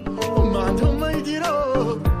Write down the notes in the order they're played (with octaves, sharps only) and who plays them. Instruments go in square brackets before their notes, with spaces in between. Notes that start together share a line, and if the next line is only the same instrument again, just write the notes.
[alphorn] A#3 [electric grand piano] A4 E5 B5